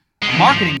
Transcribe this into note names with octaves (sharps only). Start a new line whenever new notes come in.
G#3
B2
E2
F3